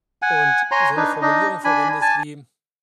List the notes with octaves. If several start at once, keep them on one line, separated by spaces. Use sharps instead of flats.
F#5 G#5
C#5 G#5 A#5 C6
D4 D#4 B4
D4 D#4 D#5
D4 G#5 B5
G#5 A5